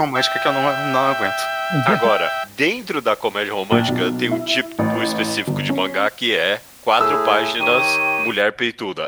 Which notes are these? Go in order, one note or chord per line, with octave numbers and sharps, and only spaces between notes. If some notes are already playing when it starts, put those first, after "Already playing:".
E5 G5
A#1
B1
E4
A1
G1
C#4
A2 G#4 E6
D#3 G4 C#5 D#7